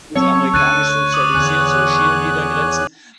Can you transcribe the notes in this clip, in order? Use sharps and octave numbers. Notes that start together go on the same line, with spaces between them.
F#3 B3 C4 A4 C#5
D2 D4 F#6 A6 D#7
D6 D#6 F#7
E2 D3 G#5 F#6